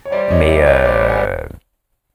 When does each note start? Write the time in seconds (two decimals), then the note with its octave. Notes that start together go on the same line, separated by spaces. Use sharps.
0.05 C#5
0.12 G3 C5 D5
0.30 C#5 D#5
0.48 D5 E5
0.67 C#5 D#5
0.85 C5 D5
1.09 F#5 G#5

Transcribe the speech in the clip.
Mais euh,